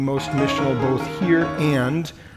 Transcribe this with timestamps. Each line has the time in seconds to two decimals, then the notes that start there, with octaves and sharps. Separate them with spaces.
0.17 D#2 G#5
0.28 F5
0.38 D#3 C#4 D#5
0.48 C#5
0.58 D#2 A#4
0.79 D#3 C#4 G#4
0.99 D#2 A#4
1.20 D#3 C#4
1.41 D#2 C#5
1.55 C#5
1.62 D#3 C#4
1.82 G#5